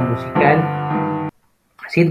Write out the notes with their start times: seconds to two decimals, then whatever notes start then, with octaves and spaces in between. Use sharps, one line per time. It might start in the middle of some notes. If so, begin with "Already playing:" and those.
Already playing: F2 C3 F3
0.35 G2 D3 F3
0.90 G2 D#3